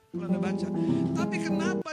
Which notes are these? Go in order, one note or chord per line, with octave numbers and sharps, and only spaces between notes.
F3
G3
G#3
F3
E3
C3
E3
G#3
E3
G3
A#3